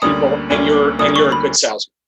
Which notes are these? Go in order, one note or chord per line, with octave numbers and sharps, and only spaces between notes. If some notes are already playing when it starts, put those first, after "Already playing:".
D2 D3 G3 A#3 C#4 D#6
D2 D3 G3 A#3 C#4
D2 D3 G3 A#3 C#4 D#6
C#6
B5